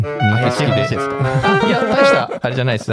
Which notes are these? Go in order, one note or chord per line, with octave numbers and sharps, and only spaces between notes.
D3
F#5
B2
G#2
E5
C#3
C3
G4
A#4
C4
C#4